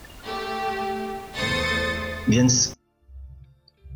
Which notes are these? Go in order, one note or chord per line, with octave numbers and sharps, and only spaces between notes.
A3 G4
E2 A3 C5 D#6 A6 C#7
G1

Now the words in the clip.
Więc